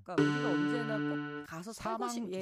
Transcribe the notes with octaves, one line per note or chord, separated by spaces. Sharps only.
D3